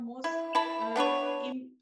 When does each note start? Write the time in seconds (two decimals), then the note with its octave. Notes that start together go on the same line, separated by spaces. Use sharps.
0.24 E4
0.55 E4 A5 B5
0.96 B3 D4 B4 C#5